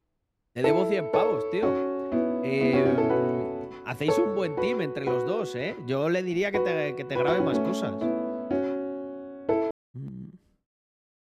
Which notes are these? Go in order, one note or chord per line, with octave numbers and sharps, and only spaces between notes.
E4 A4
A4 C#5
C#4 F#4
B3 E4
B3 E4
C#4 F#4
C#4 F#4
E4 A4
F#4 B4
A4 C#5
F#4 B4
F#4 B4
F#4 B4
F#4 B4
F#4 B4
C#4 F#4
A3 C#4
B3 E4
C#4 F#4
E4 A4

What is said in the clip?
Te debo 100 pavos, tío. Eh, hacéis un buen team entre los dos, ¿eh? Yo le diría que te, que te grabe más cosas. Mm.